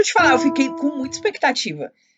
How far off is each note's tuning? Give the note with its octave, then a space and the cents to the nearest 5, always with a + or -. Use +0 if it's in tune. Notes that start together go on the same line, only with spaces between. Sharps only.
E4 +0